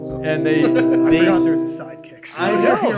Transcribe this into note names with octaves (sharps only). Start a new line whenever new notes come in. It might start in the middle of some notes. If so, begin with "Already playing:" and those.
Already playing: C3 D#3
E4
B2 F4